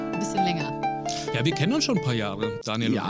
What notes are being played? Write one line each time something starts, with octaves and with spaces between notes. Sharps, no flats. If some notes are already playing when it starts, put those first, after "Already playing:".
Already playing: D3 A3 C#4 E4
A5
G5
A5
G5
F5
A4
G4
A4
A#4